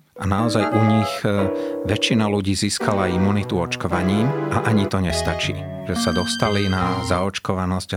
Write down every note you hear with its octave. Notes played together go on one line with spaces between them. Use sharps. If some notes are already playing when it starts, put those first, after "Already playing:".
B4
A#3 D#4 D5
A3 G#4 F6
G#4 C#5
E5 F5
B4 C#5 E6
D4 E4 A#4 B4 C#5
A#3 D#4 F#4 G4 B4
B2
D3 G3 E4 F4 G#4 B4
E2 F#4 G#4 D#5 E5
F#2 D3
A#3 G6
G2 G#4
F#2 A#2 C4 C#4 A#4 C6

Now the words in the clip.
a naozaj u nich e, väčšina ľudí získala imunitu očkovaním a ani to nestačí že sa dostali na zaočkovanosť